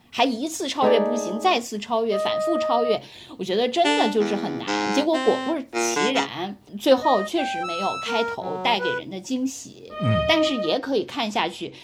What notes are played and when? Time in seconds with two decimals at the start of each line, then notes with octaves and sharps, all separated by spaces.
0.82 A3 D#4 G#4 D5
2.11 D#5
3.84 D4
4.19 E2
4.67 G#2
5.13 C4
5.74 A#2
5.96 D3
6.15 C#3
6.89 B3
7.02 D#5
7.38 G5
7.63 E6
8.07 A#4
8.40 F#3
8.79 B4
9.97 D#5